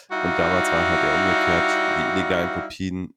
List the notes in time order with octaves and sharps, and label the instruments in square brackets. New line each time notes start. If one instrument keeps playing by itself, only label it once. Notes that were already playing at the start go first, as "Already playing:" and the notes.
[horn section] G3 D#4 E4 F#4 D5 F5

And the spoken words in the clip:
Und damals war es halt eher umgekehrt. Die illegalen Kopien,